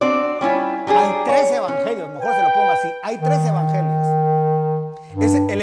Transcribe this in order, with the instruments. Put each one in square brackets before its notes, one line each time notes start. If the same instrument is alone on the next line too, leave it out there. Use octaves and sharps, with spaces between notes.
[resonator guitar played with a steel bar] C4 D4 F#4 D5
G3 C#4 E4 F4
F#3 G3 D4 G#4
C#5
C#4
[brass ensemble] B4 G5
[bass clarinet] D#3
G2